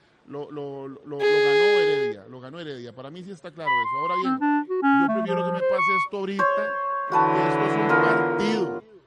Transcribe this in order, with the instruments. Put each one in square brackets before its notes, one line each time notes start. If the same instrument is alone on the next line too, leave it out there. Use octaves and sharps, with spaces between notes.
[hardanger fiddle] G#4
[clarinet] B5
C6
C4
D4
F#4
C#4
A3
F3
C5
C#6
[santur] C5 C#5
[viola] D3 E3 [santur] F#4 B4 A5
[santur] B3 F4 A#4